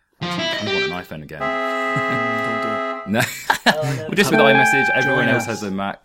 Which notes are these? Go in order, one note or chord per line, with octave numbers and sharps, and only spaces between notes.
F3 F4
E4
D#5
G4
C4 G#4 E5
A3 G5
G#5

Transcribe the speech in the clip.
I just kind of want an iPhone again. Mm, don't do it. No, well, just with iMessage, everyone else has a Mac.